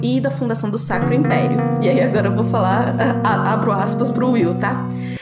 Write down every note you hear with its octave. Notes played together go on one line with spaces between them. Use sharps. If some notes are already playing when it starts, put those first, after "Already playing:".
Already playing: C#3 E3
A#3
C#3 E3 B3
A#3
B3
A#3
A#2 F#3
B3
A#3
C#3 F#3
G#3
A#3
B3
C#4
B2 F#3 B3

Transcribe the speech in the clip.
e da fundação do Sacro Império. E aí agora eu vou falar, uh, abro aspas pro Will, tá?